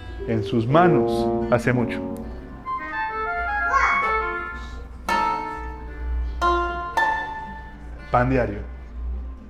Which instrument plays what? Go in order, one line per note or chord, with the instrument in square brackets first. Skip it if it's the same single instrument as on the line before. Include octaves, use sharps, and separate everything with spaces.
[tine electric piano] G4
[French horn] A#2 [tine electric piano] F4 A#4
[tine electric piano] A3 A#3
[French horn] F#2
[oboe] C6
D#4
A5
A4
F5
G#5
F5
C#6
A4
F4
[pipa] D#4 A4
F4
A5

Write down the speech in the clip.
En sus manos hace mucho. Pan diario,